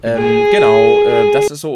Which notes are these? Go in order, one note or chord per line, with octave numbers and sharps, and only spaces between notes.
G#4
G#4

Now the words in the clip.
Ähm, genau, äh, das ist so.